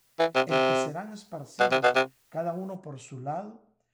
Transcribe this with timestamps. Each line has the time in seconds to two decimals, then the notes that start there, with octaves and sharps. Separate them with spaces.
0.19 E3
0.35 C3
0.51 C3
1.60 B2
1.71 C3
1.83 B2
1.96 C3